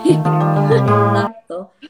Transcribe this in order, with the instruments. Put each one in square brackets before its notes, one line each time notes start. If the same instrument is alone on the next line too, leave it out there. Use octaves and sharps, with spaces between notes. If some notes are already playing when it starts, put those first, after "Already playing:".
Already playing: [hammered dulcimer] A3 F4
[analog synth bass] D#3
[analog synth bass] D#3 [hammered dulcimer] F3
[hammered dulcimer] G3
[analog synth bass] D3 [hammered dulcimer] G3
[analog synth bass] C3 [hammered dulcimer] G3
[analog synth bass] A2 [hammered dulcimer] G3